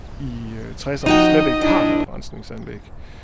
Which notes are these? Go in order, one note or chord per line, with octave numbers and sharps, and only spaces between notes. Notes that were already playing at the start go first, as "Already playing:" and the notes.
F3 D#4 F#4 D#5 G5
G3 D4 E4